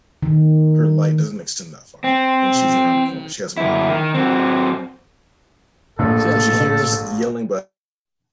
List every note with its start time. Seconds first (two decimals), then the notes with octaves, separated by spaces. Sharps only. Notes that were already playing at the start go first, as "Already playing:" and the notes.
0.23 D#3
2.04 C4
3.58 F#2 E4
3.89 D#3
4.14 F#3 C4
5.99 A#1 A2 A4